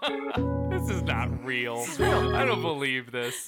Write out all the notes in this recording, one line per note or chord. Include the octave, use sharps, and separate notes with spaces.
C#4 G#4 A4
E2 A#2 C#4 B4
D#2 A#2 F#4 G#4 D#5 G#6
C#6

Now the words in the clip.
this is not real. I don't believe this.